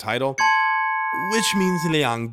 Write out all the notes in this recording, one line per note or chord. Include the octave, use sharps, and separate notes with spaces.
A5 C6 G#6 C#7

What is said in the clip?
title, which means Liang